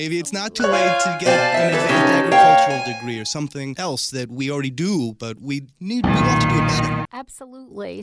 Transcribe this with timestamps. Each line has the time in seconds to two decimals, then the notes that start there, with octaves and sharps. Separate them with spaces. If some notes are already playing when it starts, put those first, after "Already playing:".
0.60 C#5 F#6
0.72 F4 F5 G#5
1.25 C5 D5 F5 F#5 G#5 A5
1.52 B3 E5
1.72 E3 A4 B4
1.89 C#3 C#4 D#4 G4 A4
2.31 A#3 C#5 F5 G5
2.70 G#5
6.03 B1 E2 A#2 D#3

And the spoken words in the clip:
Maybe it's not too late to get an advanced agricultural degree or something else that we already do, but we need we want to do it better. Absolutely.